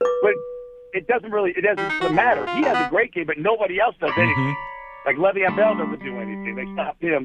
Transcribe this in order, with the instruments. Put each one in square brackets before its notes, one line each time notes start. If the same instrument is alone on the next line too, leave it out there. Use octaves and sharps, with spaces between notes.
[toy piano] B4 D6
[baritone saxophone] G3
D#4
F#4
A#2
G#2
F4
E2
B3
[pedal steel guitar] C#5 D5 E5 A#5 B5
G3 A3 D4 F4
G3